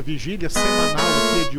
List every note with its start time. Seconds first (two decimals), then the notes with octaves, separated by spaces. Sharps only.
0.56 G#3 B3 D#5
0.98 A3 A#3 F4 C#5